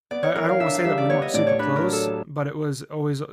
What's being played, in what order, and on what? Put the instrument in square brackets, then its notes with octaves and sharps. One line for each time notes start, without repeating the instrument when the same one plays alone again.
[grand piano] B3 [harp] D5
[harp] C#5
[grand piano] E3 [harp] A#4
[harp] F5
[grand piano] D4 [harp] E5
[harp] F5
[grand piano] G3 [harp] E5
[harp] D5
[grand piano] B3 [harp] C#5
[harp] D#5
[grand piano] A2 [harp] D5
[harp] C#5
[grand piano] D4 [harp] B4
[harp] A#4
[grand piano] F#3
[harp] A4